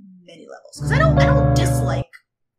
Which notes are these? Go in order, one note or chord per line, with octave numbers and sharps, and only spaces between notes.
C#2 B2 D3
C#5 F5